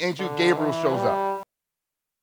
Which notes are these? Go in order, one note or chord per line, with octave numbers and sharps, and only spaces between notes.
D3
E3
G3